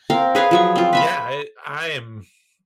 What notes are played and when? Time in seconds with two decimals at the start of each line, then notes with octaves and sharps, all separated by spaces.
0.10 C4 A#4 F5
0.35 G#4 B4 C#5 F5
0.51 F3 F#3 C#6
0.76 C4 F4
0.93 B4 E5 B5